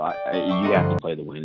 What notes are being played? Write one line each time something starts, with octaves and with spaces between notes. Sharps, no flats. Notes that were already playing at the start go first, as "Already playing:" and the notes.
D5 G5
C#4 D#5 A5
E5 G5 C#6 D6 C7
C4 A4 D#5 F#5 A#5 C6
C2 G2 D3 F3 F#6 C7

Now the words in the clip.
I, I you have to play the wind.